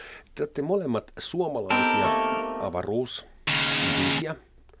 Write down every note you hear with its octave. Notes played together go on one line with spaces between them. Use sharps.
B3 C4 D#4 G4 A4 A#4
A3 A#3
D#2 C#3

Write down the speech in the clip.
Te olette molemmat suomalaisia avaruusihmisiä,